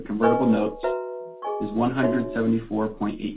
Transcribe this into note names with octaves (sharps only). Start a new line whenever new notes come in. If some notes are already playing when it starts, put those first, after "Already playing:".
B4 D#5 G#5 C#6
F#4 B4 E5 A#5
G#4 D#5 G#5 C#6
D#4 F#4 C#5 E5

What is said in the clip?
convertible notes is 174.8